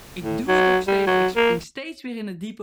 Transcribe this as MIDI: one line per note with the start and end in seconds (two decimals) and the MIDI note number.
0.22 0.39 45
0.48 0.79 54
0.87 1.06 55
1.07 1.28 54
1.36 1.53 58